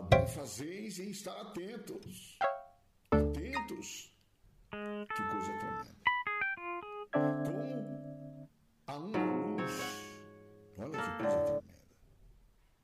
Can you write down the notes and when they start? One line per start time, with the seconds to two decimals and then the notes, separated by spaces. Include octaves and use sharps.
0.12 C5 C#5 E5 F5 G5
2.41 C#5 E5 F5 G5
3.12 D2 D4 A4
3.53 A#5 D#6 A#6 C7
4.73 G#3
5.10 A4
6.07 B5
6.27 G#4
6.41 G5
6.57 F4
6.83 G#4
7.13 D3 C4 D4 D5 E5 G#6
9.14 G#2 F3 F#3
9.58 C4 C#5
9.79 C#5 F#5
10.94 A#3 A4
11.19 A2 D3